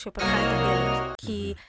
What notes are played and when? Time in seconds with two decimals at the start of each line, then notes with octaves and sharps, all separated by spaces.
0.19 C2 A#3 F#4 C#5 D#5 F6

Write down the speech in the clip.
שפתחה את הדלת. כי